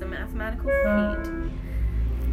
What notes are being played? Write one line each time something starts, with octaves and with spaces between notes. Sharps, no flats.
C#5
G#3
E4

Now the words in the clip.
a mathematical feat